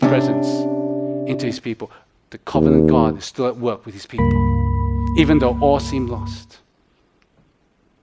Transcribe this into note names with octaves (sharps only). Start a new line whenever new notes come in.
C3 C#4 D4
D#2
C#2 G2 A#3 B5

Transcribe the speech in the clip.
presence into his people. The covenant God is still at work with his people, even though all seem lost.